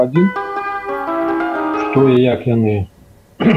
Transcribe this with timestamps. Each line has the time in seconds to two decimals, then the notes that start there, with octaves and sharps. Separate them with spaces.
0.15 B4
0.36 G4
0.56 G4
0.89 C#4
1.07 E4
1.28 G4
1.40 F5
1.55 D#4
1.73 G#4
1.96 C6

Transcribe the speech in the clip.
один что і як яны